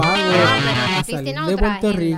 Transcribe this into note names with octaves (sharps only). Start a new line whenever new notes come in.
D5
D#4
E3
G4
C#3
B2
F#3